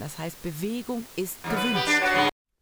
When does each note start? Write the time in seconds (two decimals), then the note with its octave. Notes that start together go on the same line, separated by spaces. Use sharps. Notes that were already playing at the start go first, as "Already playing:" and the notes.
1.44 E2 G#2 C#3
1.56 B4
1.74 B3 G4
1.87 D4
2.01 B3 F#4 C#5
2.14 G2 C#3 B3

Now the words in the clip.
Das heißt, Bewegung ist gewünscht.